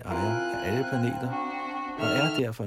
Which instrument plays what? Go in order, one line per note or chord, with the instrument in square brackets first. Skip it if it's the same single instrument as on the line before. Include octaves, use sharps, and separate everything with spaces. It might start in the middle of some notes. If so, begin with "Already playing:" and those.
[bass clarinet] C4 [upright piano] E4 F4 A#4 [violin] G#5 F#6
[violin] D4 F#4
[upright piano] D#3 A4 [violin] E5 F6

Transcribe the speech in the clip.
ejer af alle planeter, og er derfor